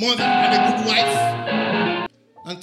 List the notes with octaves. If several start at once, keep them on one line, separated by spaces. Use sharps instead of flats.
G2 G#3 B3 G#4 F#5 G5
G#4 F5
A#2
A3 A4 B4 C#5
F3 G#4 A#5
F4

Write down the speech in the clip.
mother and a good wife and